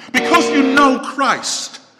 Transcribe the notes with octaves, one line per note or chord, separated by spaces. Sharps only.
A#3 D4 F#4